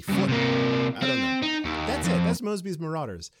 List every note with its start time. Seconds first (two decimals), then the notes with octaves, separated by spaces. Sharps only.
0.09 G2 C#3
0.28 C3 A#3
1.02 C4
1.43 D#4
1.65 D#2
2.03 F2